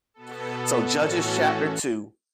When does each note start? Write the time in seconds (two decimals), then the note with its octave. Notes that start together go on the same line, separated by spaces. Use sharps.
0.14 B2 B3 A4
0.87 A2 E3 C#4 F#4 A4